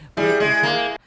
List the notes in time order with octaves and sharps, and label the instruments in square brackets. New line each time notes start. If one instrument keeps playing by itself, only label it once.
[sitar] G3 [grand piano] E4 G#4
[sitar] G#3
A#3